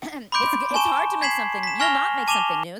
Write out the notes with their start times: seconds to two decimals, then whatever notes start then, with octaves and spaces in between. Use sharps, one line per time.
0.32 B5 C6 D6 G6 D7
0.74 G#5 A5 C#6 E7 G7
1.22 G#6 B6 C7 E7 F#7
1.63 B6 E7
1.80 G#5 C#6 F6 A#6 F7 G7
2.28 A5 D6 E7 F7 G7